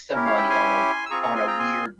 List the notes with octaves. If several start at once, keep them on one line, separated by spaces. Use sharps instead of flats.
C#4 E4 G4 A#4
C#5 F5
E5 G5
G#5 C6
E6
C4 F4 G#4 A#5 C#6
A#5 C#6
G#5 C6
G5 A#5
G#5 C6